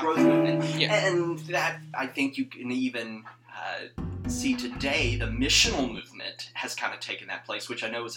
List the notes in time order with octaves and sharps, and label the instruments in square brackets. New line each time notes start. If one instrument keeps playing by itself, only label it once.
[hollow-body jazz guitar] D#3 C4 E4 G#4 D5
[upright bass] F#2
B3
A2
G#1
F3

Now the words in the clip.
growth movement. Yeah. And that, I think you can even uh, see today, the missional movement has kind of taken that place, which I know is